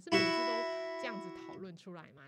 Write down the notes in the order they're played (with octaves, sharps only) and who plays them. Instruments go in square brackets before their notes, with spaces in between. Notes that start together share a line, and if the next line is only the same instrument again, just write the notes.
[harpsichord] E4 F#4 E5